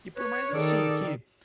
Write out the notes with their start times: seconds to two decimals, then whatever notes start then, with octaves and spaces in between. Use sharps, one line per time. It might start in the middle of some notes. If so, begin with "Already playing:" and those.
0.16 B4 C#5
0.54 D#3 G#4 A4 D5